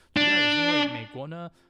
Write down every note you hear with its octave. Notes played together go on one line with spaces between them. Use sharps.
D4